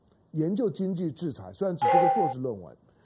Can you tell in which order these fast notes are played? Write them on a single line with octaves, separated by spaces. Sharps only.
G#5 B4 C5 G5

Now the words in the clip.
研究经济制裁，虽然只是个硕士论文，